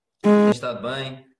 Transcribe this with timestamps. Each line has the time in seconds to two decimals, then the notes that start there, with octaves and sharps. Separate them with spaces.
0.25 G#3